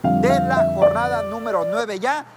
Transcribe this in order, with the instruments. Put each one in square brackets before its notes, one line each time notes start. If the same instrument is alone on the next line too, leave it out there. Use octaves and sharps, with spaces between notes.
[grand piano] F2 D3 G3 F5
F5
E5
D5